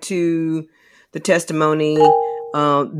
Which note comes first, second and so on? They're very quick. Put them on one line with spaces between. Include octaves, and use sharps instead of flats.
A#4 G#5 G5